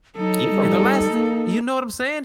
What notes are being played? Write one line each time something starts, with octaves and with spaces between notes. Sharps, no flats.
F#3 D#4 A4
G3
A#3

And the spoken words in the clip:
In the last you know what I'm saying?